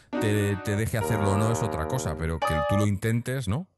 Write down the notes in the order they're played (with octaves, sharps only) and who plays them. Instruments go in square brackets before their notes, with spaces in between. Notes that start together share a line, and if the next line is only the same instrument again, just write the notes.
[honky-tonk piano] D4 D#4 F#4
[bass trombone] D#2 [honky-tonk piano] A#4
[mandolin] D5 [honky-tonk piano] G#5 D#6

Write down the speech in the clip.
te, te deje hacerlo o no es otra cosa, pero que tú lo intentes, ¿no?